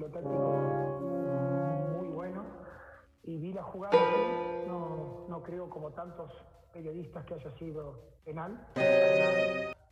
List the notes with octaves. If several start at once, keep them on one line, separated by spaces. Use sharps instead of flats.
G#2 C#3 G3 C#4 F4
F3 C#4
F3 B4
C3 F#3 D#5